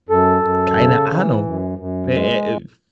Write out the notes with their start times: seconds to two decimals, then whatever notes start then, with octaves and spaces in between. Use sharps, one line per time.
0.09 F#2 A4
0.43 F#2
0.77 C#3
1.11 E3
1.46 F#2
1.79 F#2
2.13 G#3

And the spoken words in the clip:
keine Ahnung. Äh, äh,